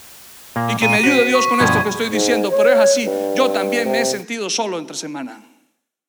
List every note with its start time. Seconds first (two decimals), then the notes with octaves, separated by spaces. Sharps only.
0.56 A#2 A#3
0.82 A#2 D#7
1.03 F#4 C5 B6
1.35 C#6
1.60 G2 B2 F3 G#6
2.12 G#2
2.51 C#5
3.05 G2
3.85 C3